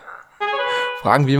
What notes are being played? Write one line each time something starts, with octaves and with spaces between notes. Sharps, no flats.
G#4
G#5
C#5
B4